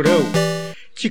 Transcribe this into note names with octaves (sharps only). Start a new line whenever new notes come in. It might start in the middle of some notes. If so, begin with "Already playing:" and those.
F3 G#3 D4
E3 G4 D5